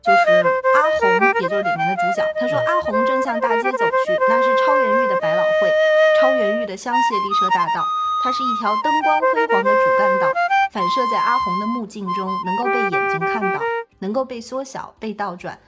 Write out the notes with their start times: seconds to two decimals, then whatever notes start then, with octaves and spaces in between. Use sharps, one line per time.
0.06 F5
0.26 D#5
0.43 C5
0.63 C5
0.83 D#5
1.01 A#4
1.20 G4
1.34 A#4
1.42 C5
1.49 D#5
1.64 F5
1.77 G5
1.96 F5
2.16 D#5
2.35 D#5
2.84 D#5
2.92 C5
3.26 F5
3.33 D#5
3.41 C5
3.48 A#4
3.64 G4
3.72 C5
3.78 A#4
3.92 C5
4.06 D#5
4.20 C5
5.21 D#5
6.91 A#5
7.12 C6
7.30 D#6
7.50 A#5
7.58 C6
7.66 A#5
7.77 D#6
8.64 C6
8.83 A#5
9.02 G5
9.21 C5
9.35 A#4
9.49 A#4
9.64 C5
10.34 F5
10.49 G5
10.78 C6
12.06 C6
12.26 C6
12.45 A#5
12.64 G4
12.92 G4
13.20 G4
13.40 G4
13.59 A#4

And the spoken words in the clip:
就是阿红，也就是里面的主角。他说：“阿红正向大街走去，那是超元域的百老汇。超元域的香榭丽舍大道，它是一条灯光辉煌的主干道，反射在阿红的目镜中，能够被眼睛看到，能够被缩小、被倒转。